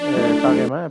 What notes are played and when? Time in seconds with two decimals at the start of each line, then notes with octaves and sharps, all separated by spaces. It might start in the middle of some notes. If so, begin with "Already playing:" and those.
Already playing: D4
0.16 F#3 A3 E4 A4
0.46 F#3 A3 E4 A4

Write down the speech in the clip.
Euh, carrément.